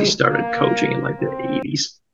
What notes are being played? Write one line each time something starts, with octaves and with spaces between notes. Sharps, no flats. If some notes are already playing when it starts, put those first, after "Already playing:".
A#3
C4